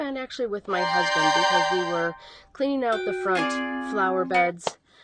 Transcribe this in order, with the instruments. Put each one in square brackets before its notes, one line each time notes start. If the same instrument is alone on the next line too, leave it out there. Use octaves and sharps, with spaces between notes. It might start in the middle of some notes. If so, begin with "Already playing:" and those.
[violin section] D5 G5 A#5 C6 G6
[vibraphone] F#4 [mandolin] G5
[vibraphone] C4 [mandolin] F4 G#4 D5
[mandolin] B3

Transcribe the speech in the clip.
and actually with my husband because we were cleaning out the front flower beds